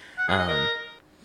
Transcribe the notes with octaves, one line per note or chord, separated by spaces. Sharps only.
F#5
G#4
D#5
A#4